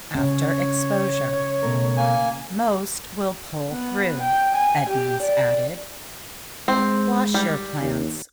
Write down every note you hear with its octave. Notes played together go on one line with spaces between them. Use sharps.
C#3 C#4 C#5
B2 A3 A#4
A#3 G#5
B3
G5
G#5
G4
D5
G#3 C4
G3
D#2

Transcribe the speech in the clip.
after exposure. Most will pull through, Edmunds added. Wash your plants